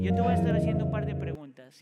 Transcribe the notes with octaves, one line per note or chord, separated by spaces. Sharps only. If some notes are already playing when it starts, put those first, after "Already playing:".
Already playing: F#2
F3 F5
E2 E5
C#3 D#5
E5